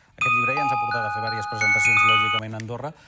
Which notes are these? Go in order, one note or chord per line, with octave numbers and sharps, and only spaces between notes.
D#6 D#7
G#5
F#6
F#6
F#6 C#7
D#7
D#6
F#7